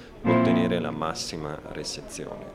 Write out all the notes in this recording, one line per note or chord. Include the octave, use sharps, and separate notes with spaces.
A#2 F3 C4 E4 C5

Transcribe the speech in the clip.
ottenere la massima resezione.